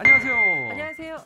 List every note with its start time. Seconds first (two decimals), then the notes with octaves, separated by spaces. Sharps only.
0.05 C7